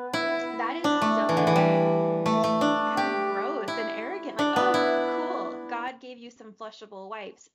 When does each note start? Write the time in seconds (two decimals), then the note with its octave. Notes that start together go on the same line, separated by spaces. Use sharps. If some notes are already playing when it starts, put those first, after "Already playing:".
Already playing: B3
0.13 E4
0.84 D4
1.02 A3
1.29 E3
1.37 D3
1.47 E3
1.56 G3
2.26 A3
2.44 A3
2.61 D4
2.97 G4
3.68 E4
4.39 D4
4.56 B3
4.74 E4